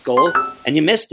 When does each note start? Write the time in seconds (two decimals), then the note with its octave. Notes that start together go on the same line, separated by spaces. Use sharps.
0.17 C6
0.26 F#6
0.35 E6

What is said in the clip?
goal and you missed